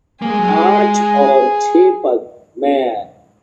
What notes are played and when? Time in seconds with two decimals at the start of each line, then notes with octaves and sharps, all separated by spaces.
0.22 A#3 G#4
0.30 G#3
0.39 F#3
0.48 G#3